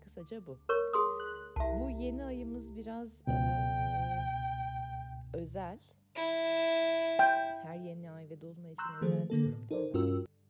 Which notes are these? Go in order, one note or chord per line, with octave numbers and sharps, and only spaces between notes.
A#4 C#5 C#6
G#4 C6 D#6
F#6
C2 E5 A5
C#2 B2 G5
E4
G5
A#5 C6 C#6 E6 F#6 G6
D#3 F3 A3 G#4 A4 C5
D3 A#3 A4
A2
D#4 A4 A#4 C5 D5
G2 C#4 F4 F#4 A#4 E6